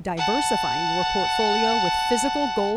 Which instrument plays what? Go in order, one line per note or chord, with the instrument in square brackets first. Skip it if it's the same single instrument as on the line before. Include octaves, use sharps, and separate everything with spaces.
[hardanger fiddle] F#5 A5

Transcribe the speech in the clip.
diversifying your portfolio with physical gold